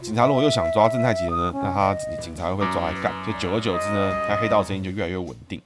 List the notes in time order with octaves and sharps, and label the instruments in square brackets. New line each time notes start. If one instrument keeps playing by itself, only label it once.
[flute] F4
E5
D#6
C#4
D#5
[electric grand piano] F#2 A#5 D6
[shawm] D#5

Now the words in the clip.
警察如果又想抓正太级的呢，那他警察又会抓来干。所以久而久之呢，他黑道生意就越来越稳定。